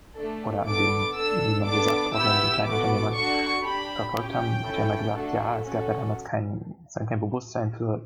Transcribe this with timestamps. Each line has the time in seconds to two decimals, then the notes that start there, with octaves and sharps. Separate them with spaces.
0.16 A3 D4 A4
0.66 B3 D4 A4 D6
1.15 D4 A4 E6
1.65 B3 D4 A4 D6
2.15 B3 E4 G4 E6
2.65 B3 F#4 A4 D6
3.15 D4 F#4 A4 C#6
3.65 D4 G4 B5
4.14 C#4 G4 G5
4.64 C#4 E4 A4
5.14 A3 D4 F#4 A4
5.64 C#4 F#4 A4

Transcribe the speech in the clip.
oder an den, wie man so sagt, ausländischen Kleinunternehmern verfolgt haben, wird ja immer gesagt, ja, es gab ja damals kein, kein Bewusstsein für,